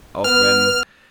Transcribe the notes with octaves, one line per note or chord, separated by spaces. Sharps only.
B3 B4 F6